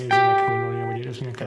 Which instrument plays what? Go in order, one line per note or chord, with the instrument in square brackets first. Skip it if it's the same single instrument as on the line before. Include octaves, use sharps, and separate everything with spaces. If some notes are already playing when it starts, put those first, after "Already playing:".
[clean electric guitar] G4 G5